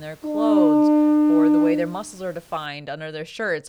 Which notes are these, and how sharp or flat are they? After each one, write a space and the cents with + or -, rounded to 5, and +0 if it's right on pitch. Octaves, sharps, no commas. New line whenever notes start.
D4 +40